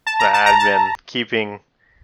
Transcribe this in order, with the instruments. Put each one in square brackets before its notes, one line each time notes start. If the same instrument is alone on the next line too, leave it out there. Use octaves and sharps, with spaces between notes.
[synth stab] A5
A#5
A5
A#5
A5